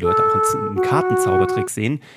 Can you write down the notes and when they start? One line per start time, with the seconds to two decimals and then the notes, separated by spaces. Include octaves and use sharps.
0.02 A4
0.75 F#4